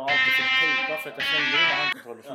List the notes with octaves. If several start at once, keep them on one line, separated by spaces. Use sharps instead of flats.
C4
C4
C4
C#4
D4
E4
G4
F#4